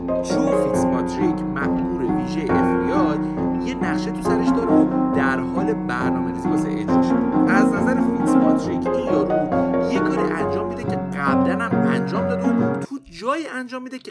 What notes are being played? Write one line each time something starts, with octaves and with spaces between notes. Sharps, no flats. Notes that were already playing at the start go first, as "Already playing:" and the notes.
Already playing: F2
C5 D#5
D#3 F#3 A#4 C#5
C#5
G#4 C5
F2
D#3 F#3
F2
D#3 F#3
F2 F#4 A#4
D#3 F#3
F2
D#3 F#3
F2 F4 G#4
C#4 F4
F4
D#3 F#3 C4 D#4
C4
F2
D#3 F#3
F2
D#3 F#3
F2 C4
A#3 C#4
D#3 F#3 C4
A#3
C4
F2 A#3
A#3 C#4
D#3 F#3 C#4
C4
A#3 C#4
C4 D#4
F2
G#4 C5
D#3 F#3 A#4 C#5
D#5 F#5
F2 C#5 F5
A#4 C#5
D#3 F#3 F#4 A#4
F4 G#4
F#2 F4 G#4
C#3 F#3
F#2 C4
C#3 F#3 A#3
F#2
A#3 C#4
C#3 F#3